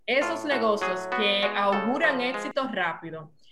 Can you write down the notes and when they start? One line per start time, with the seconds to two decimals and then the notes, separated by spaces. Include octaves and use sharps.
0.21 A2 F4
0.51 A2 F#4
0.82 F#3 G#4
1.12 B3 F#4
1.42 G#3 F#4
1.73 C#3 A4
2.04 F3
2.34 G#3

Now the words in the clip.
Esos negocios que auguran éxito rápido.